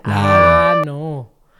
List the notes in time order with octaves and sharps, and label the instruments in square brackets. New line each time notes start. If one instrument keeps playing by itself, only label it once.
[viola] D5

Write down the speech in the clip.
Ah, no.